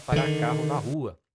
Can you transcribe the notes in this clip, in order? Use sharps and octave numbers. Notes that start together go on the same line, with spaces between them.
D3 D#3